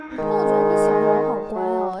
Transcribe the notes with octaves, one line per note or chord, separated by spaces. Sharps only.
D#3 G#3
F#3